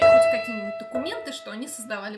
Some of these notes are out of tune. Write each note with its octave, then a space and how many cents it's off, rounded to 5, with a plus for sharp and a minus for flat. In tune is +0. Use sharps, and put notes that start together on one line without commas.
E5 +5
E5 -15